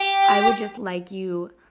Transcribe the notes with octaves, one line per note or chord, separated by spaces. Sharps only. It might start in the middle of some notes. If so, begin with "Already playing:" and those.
Already playing: G4